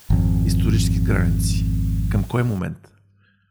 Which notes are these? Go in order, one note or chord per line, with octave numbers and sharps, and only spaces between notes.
G#1 F2